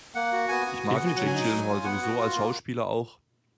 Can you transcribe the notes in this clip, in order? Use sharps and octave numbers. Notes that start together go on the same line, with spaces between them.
A#3 F#5
F#4
B3 G#5
F#4
B3
F#4 F#5
G#5
F#3 F#5
G#5
D#4
F#3
F4
B3 F#5
F#4
F4
A#3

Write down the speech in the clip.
Ich mag Definitiv. Jake Gyllenhaal sowieso als Schauspieler auch.